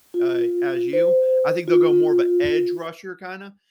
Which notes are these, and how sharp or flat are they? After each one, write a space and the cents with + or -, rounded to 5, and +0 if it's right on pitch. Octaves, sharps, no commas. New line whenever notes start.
F4 +10
C5 -20
F4 +15